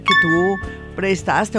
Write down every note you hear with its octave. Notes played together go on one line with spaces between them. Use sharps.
C#6 A6